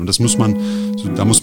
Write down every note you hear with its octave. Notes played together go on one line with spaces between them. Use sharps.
G#3 B4
E3 B3 C#4 D4 F#4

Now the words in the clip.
Und das muss man, da muss